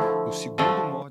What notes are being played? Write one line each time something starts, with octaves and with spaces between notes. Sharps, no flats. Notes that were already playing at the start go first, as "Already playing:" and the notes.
Already playing: D3 F3 A3 E4
D3 F3 A3